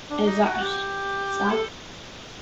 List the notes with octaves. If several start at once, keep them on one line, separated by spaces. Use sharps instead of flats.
D4
D#4
F#4
F#4
G4
A4